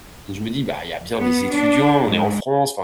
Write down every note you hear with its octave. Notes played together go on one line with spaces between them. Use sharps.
B3
D4
G#2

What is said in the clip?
Donc je me dis: «Bah, il y a bien des étudiants, on est en France»,